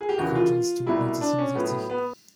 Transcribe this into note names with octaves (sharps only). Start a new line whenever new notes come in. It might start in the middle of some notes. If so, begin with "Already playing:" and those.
G#4
G4
D#2 C#3 E3 F#4
F4
C2 B2 G3 E4
D4
C#4
A2 F#3 B3
B3